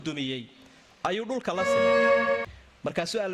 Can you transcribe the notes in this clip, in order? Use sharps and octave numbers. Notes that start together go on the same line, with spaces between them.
A#3 C#5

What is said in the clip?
dumiyey ayuu dhulka la simay. Markaasuu